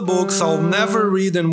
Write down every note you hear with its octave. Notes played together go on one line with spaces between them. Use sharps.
G3